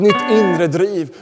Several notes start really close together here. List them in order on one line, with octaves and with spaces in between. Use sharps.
C#5 B3 D4